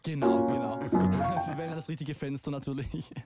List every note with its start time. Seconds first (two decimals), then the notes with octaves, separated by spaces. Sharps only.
0.22 A#3 C#4 F4 F#4
0.92 G1 F#2
1.20 F5 C#6
1.36 G5